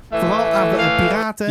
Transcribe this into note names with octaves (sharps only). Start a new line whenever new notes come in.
A2 E3 A3 E5
F5